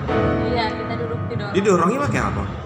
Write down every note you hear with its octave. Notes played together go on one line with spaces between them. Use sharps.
A3 B3 D4 E4 D#5 F#5